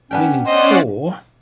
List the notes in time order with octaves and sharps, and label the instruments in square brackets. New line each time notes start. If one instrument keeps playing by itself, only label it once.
[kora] B3 D4 G5 [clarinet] C#4
[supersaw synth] C#4 D5 F#5 [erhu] C5 [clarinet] D#5